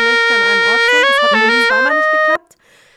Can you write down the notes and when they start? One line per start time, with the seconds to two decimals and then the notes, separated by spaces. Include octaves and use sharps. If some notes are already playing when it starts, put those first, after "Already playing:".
Already playing: A#4
0.88 B4
1.03 C#5
1.19 D5
1.35 A4
1.49 A#4
1.70 C5
1.90 D#5